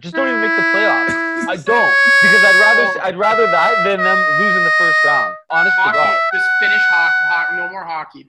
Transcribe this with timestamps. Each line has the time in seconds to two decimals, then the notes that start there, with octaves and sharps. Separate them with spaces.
0.15 E4
1.69 C#5
3.22 E5
3.99 D#5
5.53 F#5
5.92 E5
6.31 F#5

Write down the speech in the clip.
Just don't even make the playoffs. I don't because I'd rather Oh. I'd rather that than them losing the first round. Honest to. God. Just finish hockey, hockey. No more hockey.